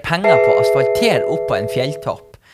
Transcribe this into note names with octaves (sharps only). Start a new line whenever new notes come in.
G#4 B4 E5 A5 C7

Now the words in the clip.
penger på å asfaltere opp på en fjelltopp.